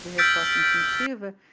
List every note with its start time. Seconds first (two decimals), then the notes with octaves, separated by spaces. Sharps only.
0.18 E6 F6 G6 A6 B6 D7